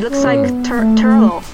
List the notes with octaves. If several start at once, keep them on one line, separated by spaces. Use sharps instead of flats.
C#4
B3
A3
A3